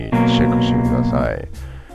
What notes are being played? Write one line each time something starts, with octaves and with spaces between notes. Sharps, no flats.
B2 F#3 A#3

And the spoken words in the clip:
チェックしてみてください。